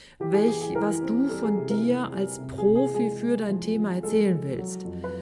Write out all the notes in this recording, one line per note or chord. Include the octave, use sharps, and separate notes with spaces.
E3 G4
G#4
E3 G#4
G#4
E3 A#4
C4
G3 A4
G#4
C3
A#4
C3
G3
C3
G#4
C3
G#4
G#3 G#4
G#3
F3
F3
G#3 A4
F3
F#3
F2
B4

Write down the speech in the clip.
welch, was du von dir als Profi für dein Thema erzählen willst.